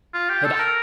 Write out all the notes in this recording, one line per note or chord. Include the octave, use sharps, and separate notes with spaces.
F4
G4
A4
A#4